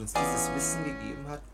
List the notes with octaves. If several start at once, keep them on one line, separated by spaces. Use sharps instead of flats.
E3 B3 C#4 F4 G#4 D5 F5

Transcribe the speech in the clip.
uns dieses Wissen gegeben hat,